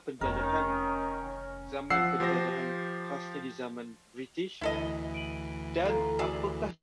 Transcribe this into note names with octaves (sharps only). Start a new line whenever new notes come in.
F1 D#3 C#4 A#4
F3 F#5 E6 C7
F3 G4 C5 A#6
D2 E3 E4 A4 D#5
D7 D#7 F#7
F4 A4 A#5
F#4 G#4 A4 D5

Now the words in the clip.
penjajahan zaman penjajahan khasnya di zaman British dan apakah